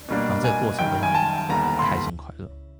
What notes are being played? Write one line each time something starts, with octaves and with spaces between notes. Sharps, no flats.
B2 G3 A#3 D4
G#5
F#2 D#3 G3 G5
G#5
A5
D#2 D3 G3 B3 A#5
C6
B5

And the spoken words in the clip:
然后这个过程会让你开心快乐，